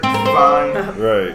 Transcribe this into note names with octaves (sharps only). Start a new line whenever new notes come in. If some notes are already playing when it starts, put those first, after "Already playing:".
C4
A#4
C5